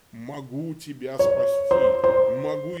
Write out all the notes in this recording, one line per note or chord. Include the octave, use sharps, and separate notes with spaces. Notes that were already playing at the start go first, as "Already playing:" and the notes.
C#5
C5
C5